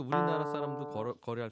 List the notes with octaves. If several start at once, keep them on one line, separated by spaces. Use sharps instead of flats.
D3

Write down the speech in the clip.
우리나라 사람도 거래, 거래할